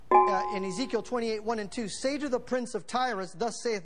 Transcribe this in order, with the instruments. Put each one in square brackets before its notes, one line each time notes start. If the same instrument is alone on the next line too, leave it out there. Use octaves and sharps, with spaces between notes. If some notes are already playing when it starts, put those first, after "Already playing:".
[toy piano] F#4 G#5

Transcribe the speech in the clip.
uh, in Ezekiel 28, 1 and 2, say to the prince of Tyrus, thus saith